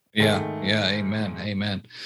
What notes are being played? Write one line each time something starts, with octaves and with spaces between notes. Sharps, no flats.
G#2 D#3 A3 G#4